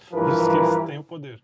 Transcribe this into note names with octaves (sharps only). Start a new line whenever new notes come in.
G2 E3 F3 A#4 B4